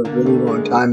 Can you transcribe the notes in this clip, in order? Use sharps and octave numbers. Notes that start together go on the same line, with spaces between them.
D3 A#3
G3 A3
D3 G#3